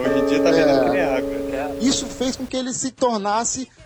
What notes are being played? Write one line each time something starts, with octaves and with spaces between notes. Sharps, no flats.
C#4 G#4 A4 C#5 D#5